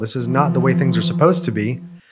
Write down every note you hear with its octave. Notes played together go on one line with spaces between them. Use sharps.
E3 F3